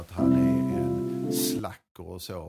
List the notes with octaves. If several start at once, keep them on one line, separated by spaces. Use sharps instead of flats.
C3 G3 C4 E4
C3 G3 C4 F4
D3 A3 C4 F4